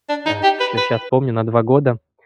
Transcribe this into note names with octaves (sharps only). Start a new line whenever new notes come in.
D4
D#4
G4
B4
B4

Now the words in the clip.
как еще сейчас помню, на два года.